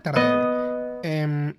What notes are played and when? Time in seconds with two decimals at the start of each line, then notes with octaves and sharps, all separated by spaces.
0.16 B3 D#5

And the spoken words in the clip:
tardé. Em,